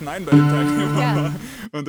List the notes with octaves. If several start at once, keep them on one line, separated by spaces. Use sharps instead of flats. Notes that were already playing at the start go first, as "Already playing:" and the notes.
D3